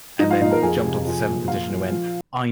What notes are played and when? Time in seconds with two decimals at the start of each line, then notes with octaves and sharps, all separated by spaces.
0.19 F3 D#4 D#5
0.31 F4 F5
0.41 A#2 D#4 D#5
0.51 A#4 A#5
0.62 F2 G#4 G#5
0.84 C3
1.05 F3
1.27 A#2
1.48 F3 F4 F5
1.69 F3
1.91 F3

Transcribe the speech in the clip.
and then jumped onto 7th edition and went, I